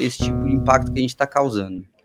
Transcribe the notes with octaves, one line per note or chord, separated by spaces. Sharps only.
D1 B2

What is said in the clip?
esse tipo de impacto que a gente está causando.